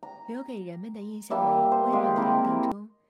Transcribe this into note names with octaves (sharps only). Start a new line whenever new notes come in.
A#5
G3 A#3 E5 A5
C5
G#3 G4 F5
C3 A#3 E4 A#4